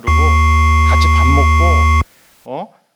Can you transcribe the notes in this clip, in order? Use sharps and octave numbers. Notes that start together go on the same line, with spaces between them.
D#2 C#6 C7